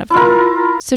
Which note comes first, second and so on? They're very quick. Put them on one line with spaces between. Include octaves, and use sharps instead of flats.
E4 F4 A#4